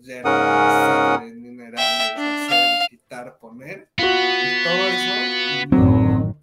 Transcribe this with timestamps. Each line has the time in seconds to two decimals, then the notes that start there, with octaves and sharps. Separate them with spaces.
0.25 G#2 C#3 C#4 A#4 F#5 D#6
1.78 E5 G5
2.17 D4
2.49 F5
3.99 B3 F4 F#4
5.72 A1 F#2 D#3 F#3 C4